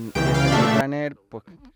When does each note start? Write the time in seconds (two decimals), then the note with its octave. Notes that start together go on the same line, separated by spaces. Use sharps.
0.15 C#2 C#3 E3 G5
0.34 F5
0.47 D5
0.52 A#2 A3 D4 E5